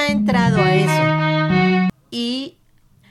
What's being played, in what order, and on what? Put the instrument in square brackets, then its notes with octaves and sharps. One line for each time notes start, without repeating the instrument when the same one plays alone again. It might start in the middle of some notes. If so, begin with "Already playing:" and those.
[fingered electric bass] G#3
F#3
C#3
[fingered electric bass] D#3 [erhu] F#4
[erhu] D#4
D#4
[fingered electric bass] F#3 [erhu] F#4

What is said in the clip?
ha entrado a eso y